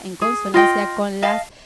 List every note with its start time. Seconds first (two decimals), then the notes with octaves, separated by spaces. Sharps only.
0.21 G#4
0.54 F4 D#5 G5
1.22 D#5 F5 A5